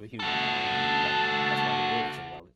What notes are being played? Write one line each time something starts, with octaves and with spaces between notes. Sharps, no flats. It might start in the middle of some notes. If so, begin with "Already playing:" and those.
F#4 A4 A5